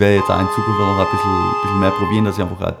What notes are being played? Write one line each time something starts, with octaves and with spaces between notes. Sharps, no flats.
G#4 A5 C6